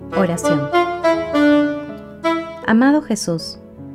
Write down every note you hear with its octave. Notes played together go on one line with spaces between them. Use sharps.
E3
D4
F4
E4
D4
E4